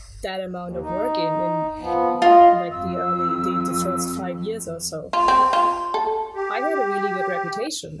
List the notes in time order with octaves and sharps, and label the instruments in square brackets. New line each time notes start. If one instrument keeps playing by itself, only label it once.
[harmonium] D#2
D#4
F3 B3
[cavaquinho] F4 [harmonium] D#5
[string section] F2 [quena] E6
[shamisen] F4
C4
F4
A4
[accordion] G4